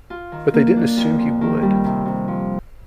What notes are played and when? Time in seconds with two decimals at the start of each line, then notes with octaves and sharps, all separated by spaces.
0.10 F4
0.32 D#3
0.54 A#3
0.76 D4
0.97 F2
1.19 F2
1.41 D#3
1.62 G3
1.84 C3
2.06 C3
2.28 F3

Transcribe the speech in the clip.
But they didn't assume He would.